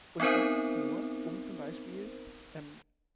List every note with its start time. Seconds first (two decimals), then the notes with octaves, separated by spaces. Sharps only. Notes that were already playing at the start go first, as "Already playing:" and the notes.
0.20 B3 C4 D#4 A#4 C5